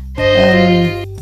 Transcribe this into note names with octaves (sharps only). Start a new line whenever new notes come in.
C5 D#5
F4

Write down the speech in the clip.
ähm,